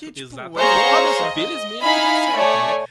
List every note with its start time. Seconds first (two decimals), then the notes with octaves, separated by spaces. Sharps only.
0.57 G#4 C5 C#5 F5 A#5 C#6
1.22 D#5
1.82 D#4 E4 F5 G#5 B5
2.34 A3 C#5 D5 G#5